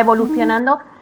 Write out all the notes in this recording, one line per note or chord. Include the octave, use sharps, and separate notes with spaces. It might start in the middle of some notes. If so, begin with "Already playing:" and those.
B3
D#4
D#4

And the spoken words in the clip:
evolucionando.